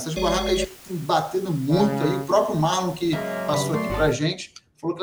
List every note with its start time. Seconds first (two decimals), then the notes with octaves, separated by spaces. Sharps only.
0.16 G1 G#3 F#4 C#5 D5
1.71 C#3
3.13 C#3 F#3 G#3 A#3 E5
3.53 G2 C#3 B5
3.74 A3 C#5 D5 C6
3.90 G1 A2 F#4 A5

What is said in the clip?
Essas barracas batendo muito aí, o próprio Marlon que passou aqui para gente falou que